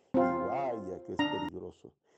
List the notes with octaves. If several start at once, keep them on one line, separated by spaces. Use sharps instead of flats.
C4 F4
D4 A#5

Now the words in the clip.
y vaya que es peligroso,